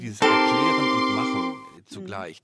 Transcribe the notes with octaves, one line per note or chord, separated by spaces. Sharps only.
C4 D#4 G4 A4 A#4 C6 D6